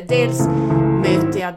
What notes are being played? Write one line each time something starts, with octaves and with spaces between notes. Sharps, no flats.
C3 E3 C4
C#2 C#3 E3 A3
C#2 C#3 E3 A3
G#2 D#3 F#3 C4 E4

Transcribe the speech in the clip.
Dels möter jag